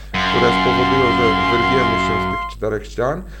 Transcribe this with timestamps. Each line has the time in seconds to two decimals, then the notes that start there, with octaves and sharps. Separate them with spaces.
0.14 F#2 F5 C6